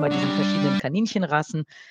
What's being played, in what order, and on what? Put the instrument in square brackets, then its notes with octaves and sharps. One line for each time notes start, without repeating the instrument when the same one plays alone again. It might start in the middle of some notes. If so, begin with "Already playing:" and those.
Already playing: [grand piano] D4
[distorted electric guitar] F#3
G3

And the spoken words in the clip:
bei diesen verschiedenen Kaninchenrassen.